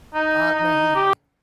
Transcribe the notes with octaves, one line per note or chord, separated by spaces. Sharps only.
D#4
D#4
G4